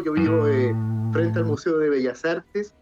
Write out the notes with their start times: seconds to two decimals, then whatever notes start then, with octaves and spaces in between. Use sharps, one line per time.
0.17 F#2
0.26 A2